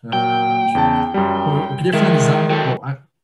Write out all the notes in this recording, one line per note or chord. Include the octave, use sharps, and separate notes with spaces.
F#3 G5
E2 C#3 A5
F#2 G3
D#3 G#3 E4 A#4
F#3 A4 G5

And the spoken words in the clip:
Uh Bom, eu, eu queria finalizar. Bom, a,